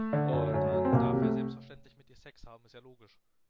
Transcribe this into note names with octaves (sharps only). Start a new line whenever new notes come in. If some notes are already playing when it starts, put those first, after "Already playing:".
Already playing: A3
D3
F#2
F#2
F#3
C4
C2 A#3
C3
A3